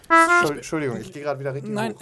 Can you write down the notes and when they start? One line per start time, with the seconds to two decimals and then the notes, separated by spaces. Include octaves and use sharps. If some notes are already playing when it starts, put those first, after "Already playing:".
0.11 E4
0.29 F4